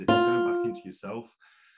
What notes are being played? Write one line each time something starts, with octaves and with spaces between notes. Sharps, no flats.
F4